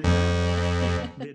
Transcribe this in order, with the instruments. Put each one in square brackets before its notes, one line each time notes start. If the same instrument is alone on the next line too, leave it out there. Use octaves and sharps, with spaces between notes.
[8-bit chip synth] F2